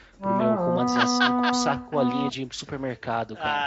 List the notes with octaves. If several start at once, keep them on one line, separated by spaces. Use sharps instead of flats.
G3
A3
F3
B3
B3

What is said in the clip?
pro meu comandos em ação com sacolinha de supermercado, cara.